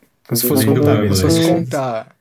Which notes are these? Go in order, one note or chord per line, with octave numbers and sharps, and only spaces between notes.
A#2
B2
C3
C#3
D3
E3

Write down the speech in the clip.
Como se fosse contar mesmo. Como se fosse contar.